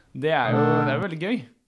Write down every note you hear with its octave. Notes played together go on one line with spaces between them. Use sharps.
B2 D3 A3